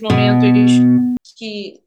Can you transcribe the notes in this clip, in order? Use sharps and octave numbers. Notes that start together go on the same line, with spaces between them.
B2